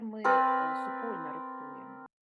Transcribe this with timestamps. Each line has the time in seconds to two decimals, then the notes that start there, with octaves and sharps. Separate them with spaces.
0.24 C4 A#4 B4 D5